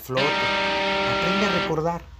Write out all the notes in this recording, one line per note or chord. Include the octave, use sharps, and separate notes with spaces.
G3 D#4